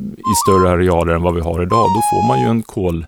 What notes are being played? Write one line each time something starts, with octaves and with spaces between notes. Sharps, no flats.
C6
A#5
D6
C6
C6
A#5
G#5